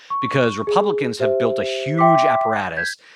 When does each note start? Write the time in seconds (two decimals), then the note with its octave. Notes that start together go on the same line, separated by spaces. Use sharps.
0.10 C#6
0.67 G#4
1.20 G4 C5 E5
1.98 E5 G5 C6 D6 B6
2.77 G6 G#6 B6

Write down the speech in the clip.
because Republicans have built a huge apparatus